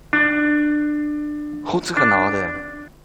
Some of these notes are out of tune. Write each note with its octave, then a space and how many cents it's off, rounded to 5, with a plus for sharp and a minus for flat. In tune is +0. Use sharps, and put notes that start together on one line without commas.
D4 +20
D4 +0